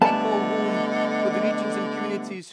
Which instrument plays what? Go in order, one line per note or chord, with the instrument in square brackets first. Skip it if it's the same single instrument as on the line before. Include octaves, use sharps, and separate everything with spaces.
[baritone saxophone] D3 [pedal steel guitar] G3 A3 B3 [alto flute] D#5 [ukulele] A5